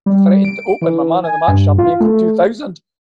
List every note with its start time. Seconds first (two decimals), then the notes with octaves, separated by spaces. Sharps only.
0.06 G3
0.45 D7
0.82 E3
1.24 G#5
1.48 G2
1.78 F4
2.00 A3